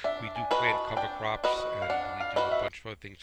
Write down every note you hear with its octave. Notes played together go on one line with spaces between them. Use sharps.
D4 E5
G#5
F#4 B4 D#5
A5
D4 G5
F#4 B4 D#5
F5
D4 F#5
F5
F#4 B4 D#5
E5